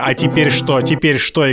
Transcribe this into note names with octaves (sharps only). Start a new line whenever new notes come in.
C3 E3 B3
B3
C3 E3
C3 E3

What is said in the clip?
а теперь что? Теперь что?